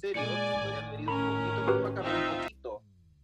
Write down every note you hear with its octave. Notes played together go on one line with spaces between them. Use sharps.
A#2 G#3 D5 G#5 C#7
A2 D#3
C#4 A#4 B5
F#4 G4 B4
C4 D#4 F4 E5